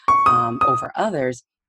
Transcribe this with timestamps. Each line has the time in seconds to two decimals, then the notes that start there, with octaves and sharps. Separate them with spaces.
0.08 C#6
0.26 D#6
0.61 D#6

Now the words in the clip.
um, over others,